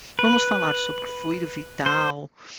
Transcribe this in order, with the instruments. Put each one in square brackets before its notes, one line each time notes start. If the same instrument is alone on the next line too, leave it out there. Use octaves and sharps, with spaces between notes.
[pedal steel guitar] B4
C5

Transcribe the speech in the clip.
Vamos falar sobre fluido vital,